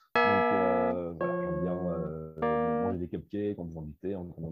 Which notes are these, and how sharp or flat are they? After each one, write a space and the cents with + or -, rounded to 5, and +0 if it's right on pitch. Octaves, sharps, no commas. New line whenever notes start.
A#3 +45 E5 +0 G#5 +40
F3 +5 C#5 -25
A#3 +15 D5 +0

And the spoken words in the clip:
Donc euh, voilà, j'aime bien euh, manger des cupcakes en buvant du thé, en regardant